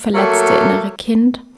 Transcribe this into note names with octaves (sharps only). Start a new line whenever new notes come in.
F#3 A3 A#3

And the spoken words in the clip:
verletzte innere Kind,